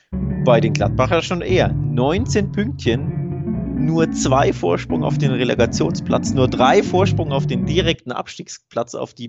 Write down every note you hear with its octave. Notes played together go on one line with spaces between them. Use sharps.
C#2 C#3 F#3
G#3
D3 F#3
B1 A2
B1 A2 D3
F1 F2 C#3
F1 F2 C#3 F3
D3
F3
F3
A3
B1 B2 F3 G#3
C#4
B3 D4
A3 C#4
B1 B2
F1 F2 D3 B3 D4
A3 C#4
F1 F2 D3 G#3 B3
F3 G#3
F3
B3 D4
G#1 G#2 A3 C#4
D4
C#4
G#3 B3
F3
G#1 G#2 D3 F#3
D3 F#3
F#3
C#2 B2 F3 G#3